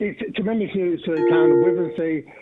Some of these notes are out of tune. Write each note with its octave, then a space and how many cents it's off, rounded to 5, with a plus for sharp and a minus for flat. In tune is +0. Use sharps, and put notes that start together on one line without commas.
F4 +0 A#4 +0 A5 -10